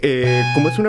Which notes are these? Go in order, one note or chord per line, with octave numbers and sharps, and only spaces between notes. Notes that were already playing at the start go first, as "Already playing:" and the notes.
B2 G#5